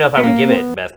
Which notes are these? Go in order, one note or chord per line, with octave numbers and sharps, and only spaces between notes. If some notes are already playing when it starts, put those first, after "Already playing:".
B3
A#3 C#4
C4
B3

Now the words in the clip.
know if I would give it best